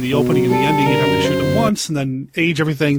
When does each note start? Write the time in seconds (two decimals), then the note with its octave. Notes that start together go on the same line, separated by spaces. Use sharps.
0.12 B2
0.31 F#3
0.49 G3 A4
0.67 G3
0.86 D3 A#4
1.05 F#2
1.24 F#2 C5
1.42 G1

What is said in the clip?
The opening and the ending, you'd have to shoot at once and then age everything,